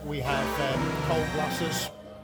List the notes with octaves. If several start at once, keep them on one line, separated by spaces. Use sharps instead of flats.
A3 D#4 G4 B4 C#5
B2 D3 E3 F#3 E4 A#4
F2 B2 F#3 G5 A#6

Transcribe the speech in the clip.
We have um, cold glasses.